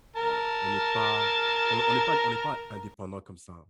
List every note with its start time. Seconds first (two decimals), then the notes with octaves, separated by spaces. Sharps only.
0.16 A#4 A5